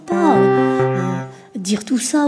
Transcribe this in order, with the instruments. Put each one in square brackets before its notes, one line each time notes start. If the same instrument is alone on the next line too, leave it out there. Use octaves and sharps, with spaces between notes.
[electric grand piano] G3 [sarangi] G4
[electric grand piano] C3
C4
C3